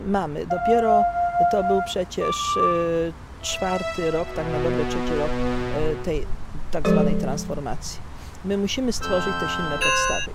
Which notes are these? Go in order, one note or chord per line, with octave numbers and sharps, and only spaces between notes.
F5
D6
E5
B2
F3 G#3 G4 A4 D5
F2 E6 G6
C5 F#6 G#6 E7 F7